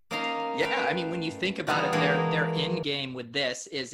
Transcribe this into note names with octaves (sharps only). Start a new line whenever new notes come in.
A#3 C#4 D#4 F5 A#5 C6
A3 B4 F5 G5
E3 G3 B3 D#4 F4 F#4
E3 G#3 A#3 D4 D#4